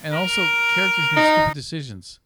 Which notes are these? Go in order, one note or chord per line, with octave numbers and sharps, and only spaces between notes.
A#4
D#4